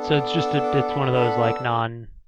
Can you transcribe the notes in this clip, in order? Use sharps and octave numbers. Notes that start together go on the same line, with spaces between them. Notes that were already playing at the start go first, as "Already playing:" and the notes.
Already playing: B3 D4 A4
D6
E6
D6
B5
B5
E6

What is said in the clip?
So it's just a, it's one of those like non